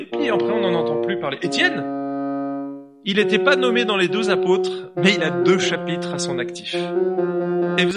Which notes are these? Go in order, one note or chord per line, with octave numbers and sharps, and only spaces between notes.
A#2
A#2
C#3
F#3
F#3
F3
F3
F#3
F3
F3
F#3
F3
F3
F3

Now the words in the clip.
puis après on n'en entend plus parler. Étienne, il n'était pas nommé dans les douze apôtres, mais il a deux chapitres à son actif. Et vous